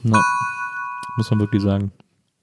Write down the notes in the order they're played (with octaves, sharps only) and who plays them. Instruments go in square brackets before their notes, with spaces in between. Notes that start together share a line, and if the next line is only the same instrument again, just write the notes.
[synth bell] B5 C#6 F#6 D#7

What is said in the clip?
Na, muss man wirklich sagen.